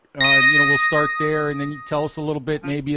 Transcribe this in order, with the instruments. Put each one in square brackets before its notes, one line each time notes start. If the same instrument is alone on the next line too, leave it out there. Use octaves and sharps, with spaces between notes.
[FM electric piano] D#6 A#6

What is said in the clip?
Uh, you know, we'll start there, and then you tell us a little bit maybe